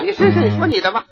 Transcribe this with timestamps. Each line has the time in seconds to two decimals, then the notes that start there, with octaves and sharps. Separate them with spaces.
0.18 G#2